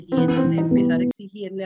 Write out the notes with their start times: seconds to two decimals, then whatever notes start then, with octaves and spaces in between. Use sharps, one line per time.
0.12 C4
0.17 E3 B3
0.28 B3
0.37 C4
0.44 E3
0.58 D#4
0.71 B3
0.77 G3